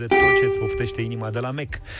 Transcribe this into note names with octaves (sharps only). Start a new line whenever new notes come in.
G4